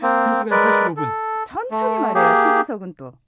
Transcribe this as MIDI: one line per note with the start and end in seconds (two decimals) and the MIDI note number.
0.03 0.42 58
0.03 0.42 60
0.51 0.87 56
0.51 0.87 70
0.51 0.87 71
0.51 0.87 74
0.97 1.43 69
1.71 2.13 57
2.15 2.61 58
2.15 2.61 67
2.15 2.61 68